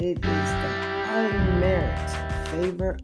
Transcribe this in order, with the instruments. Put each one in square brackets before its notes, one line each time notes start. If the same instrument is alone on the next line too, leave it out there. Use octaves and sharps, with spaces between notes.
[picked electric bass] F#2 [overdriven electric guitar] G3 E4 [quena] G4
[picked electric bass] A#1 C#3 F3 [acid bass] D#2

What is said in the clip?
it is the unmerited favor